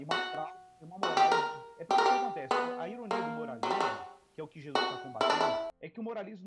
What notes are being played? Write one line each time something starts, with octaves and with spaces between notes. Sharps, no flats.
F#4
F#4
G4
A#4
G4
A#4
G4
B3
A#3
F#3
G3
F#3
F#4
E4
D4
E4